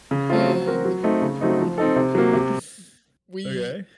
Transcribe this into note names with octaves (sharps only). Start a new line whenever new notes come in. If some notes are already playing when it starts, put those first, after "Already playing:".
C#3
A3 C4 F4
F#3
C4 F#4 A#4
F#3
A3 C4 D#4
C#3
F#3 A3 C4 D#4
F3
C4 D#4 A4
C3
F#3 A#3
C3